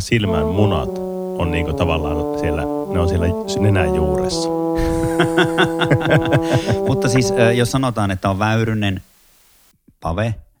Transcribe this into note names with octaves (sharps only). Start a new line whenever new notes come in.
A3
G3
F#3
D3
C#3
D3
D3
G3
A3
G3
F#3
E3
E3
G3
G3
G3